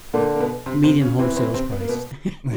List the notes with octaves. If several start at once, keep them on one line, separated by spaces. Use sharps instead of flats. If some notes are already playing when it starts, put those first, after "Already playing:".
A#2 D3 A#3
A#3
B2 B3
C3 C4
C3 C4
C#3 C#4
C3 E3 C4
B3
C3 C4
C3 C4
B3
A#3
B2 B3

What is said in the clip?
median home sales price